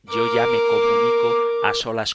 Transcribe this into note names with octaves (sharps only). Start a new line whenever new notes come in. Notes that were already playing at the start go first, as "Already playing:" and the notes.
A#4 D6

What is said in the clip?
yo ya me comunico a solas